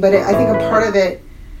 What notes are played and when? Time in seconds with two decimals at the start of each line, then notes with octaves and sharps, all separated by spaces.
0.13 A#2 C#4
0.32 A2 E3
0.54 B4
0.72 D#4 A#4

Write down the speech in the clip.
But it, I think a part of it